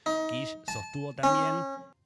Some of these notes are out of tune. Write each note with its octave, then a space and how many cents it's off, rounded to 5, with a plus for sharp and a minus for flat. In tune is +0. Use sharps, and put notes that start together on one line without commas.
D#4 +30
A5 -25
C#4 -30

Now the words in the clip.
Kish sostuvo también